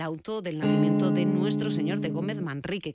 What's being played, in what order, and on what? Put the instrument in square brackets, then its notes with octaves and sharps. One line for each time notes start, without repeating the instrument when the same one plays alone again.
[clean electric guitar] D3 G#3 C4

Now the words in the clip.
auto del nacimiento de nuestro Señor de Gómez Manrique,